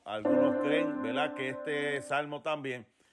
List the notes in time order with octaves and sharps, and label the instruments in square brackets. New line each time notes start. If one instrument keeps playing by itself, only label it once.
[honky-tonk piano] C4 D4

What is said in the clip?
Algunos creen, ¿verdad?, que este salmo también